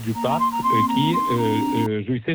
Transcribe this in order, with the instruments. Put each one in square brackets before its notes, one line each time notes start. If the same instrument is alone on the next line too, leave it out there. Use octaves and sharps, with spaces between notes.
[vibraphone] A#3 [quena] A#5
[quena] A#5
C6
[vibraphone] A#3 [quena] A#5
[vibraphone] C4 [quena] C6
[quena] A#5
[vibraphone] D#4 [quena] C6
[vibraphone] D4
C4
[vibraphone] D4 [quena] A#5